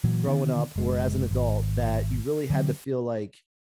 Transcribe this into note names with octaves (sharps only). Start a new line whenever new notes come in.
A#2 E3 F#3
D3 D#3 B3
F#1 G#3
G#1
D3 F#3 C4